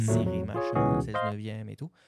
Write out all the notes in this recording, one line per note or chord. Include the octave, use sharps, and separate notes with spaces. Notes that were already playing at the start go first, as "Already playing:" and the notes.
D#2 A#2 F#3 A3
F2 F#3
F4 G#4 C#5
C#2 B2 E3 C#4 F#4 G#4
C5 D#5 F5 C6